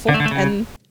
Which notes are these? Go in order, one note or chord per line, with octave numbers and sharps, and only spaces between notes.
D3
A3
D3
A3
C#3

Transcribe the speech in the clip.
fått en